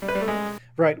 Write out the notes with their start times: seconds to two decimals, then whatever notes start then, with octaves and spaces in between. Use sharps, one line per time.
0.02 G3
0.08 B4
0.15 G3
0.21 A3
0.28 G#3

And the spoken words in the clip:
Right.